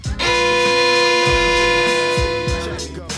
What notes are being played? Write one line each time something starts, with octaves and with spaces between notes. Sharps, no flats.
F4 B4